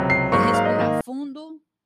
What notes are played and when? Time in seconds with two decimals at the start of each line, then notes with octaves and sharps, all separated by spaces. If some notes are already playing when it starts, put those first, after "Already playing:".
Already playing: C#2 C3 F#3
0.10 C7
0.32 G#2 F#3 A#3 C#6
0.43 C#6
0.54 F5
0.65 D#5
0.78 D#3 A#3